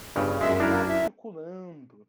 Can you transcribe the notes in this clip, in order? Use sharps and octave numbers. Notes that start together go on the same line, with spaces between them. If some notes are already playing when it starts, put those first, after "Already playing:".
G1 G2 C#3
F#2 G#3 E5
D4 E4 A#4
E5